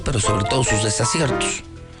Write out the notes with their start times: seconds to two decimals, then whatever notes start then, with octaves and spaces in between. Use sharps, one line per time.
0.23 A4 C5 E5 C6 D#6
0.44 F5 A#5
0.66 A4 D#5 G#5 A#6
1.02 A#5 B5 C#6 E6
1.29 G3 D#4 F4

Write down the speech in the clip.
pero sobre todo sus desaciertos.